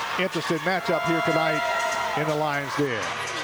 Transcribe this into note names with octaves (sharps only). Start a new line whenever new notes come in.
E5 F5